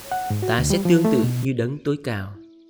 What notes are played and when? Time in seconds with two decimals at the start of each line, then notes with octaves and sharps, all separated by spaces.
0.11 F#5
0.30 G#2
0.42 F#4
0.58 D2
0.70 G3
0.85 F3
1.05 A3
1.23 B2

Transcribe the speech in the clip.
Ta sẽ tương tự như đấng tối cao.